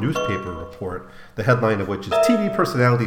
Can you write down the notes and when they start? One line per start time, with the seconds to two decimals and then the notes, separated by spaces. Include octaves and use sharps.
0.15 B4 D#5 C#6
2.11 A4 A#4 D5 E5 A#5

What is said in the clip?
newspaper report, the headline of which is "TV personality